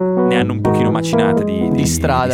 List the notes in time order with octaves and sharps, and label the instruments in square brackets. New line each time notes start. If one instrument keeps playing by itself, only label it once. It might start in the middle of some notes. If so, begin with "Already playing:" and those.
Already playing: [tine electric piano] F#3
B3 F#4 B4
G#2
D#3 G#3 D#4 F#4
E3
A#3 E4 A#4
G#3
B3 E4
E2